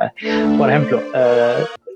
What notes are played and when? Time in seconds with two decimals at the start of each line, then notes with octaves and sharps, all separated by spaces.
0.20 A3 D4 A4 B4 E5
0.66 C5 D5
1.14 A#4 F5 C#6 D#6 F#6 G#6